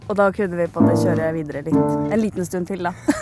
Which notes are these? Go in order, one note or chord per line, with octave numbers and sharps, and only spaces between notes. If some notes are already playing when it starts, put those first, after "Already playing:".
A2 E3 A#3 D4
D3 A3 D4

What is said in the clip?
Og da kunne vi på en måte kjøre videre litt. En liten stund til, da.